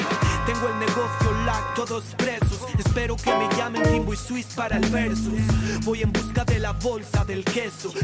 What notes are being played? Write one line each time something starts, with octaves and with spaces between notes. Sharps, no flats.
C#4 G4 C5 D#6
C#4 G4 E5 G5 B5 C#6
D#4 A#4 D#5 A#5
G#1 A3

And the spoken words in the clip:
Tengo el negocio todos presos. Espero que me llamen Timbo y Swiss para el versus. Voy en busca de la bolsa del queso.